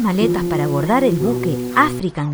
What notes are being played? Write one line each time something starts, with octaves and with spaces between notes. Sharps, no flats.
F3
B2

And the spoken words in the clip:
maletas para abordar el buque African